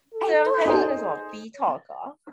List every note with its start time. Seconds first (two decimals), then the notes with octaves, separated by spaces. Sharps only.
0.14 A4
0.66 D#4 G#4 C5